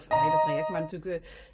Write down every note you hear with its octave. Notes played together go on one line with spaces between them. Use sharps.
D#5 A#5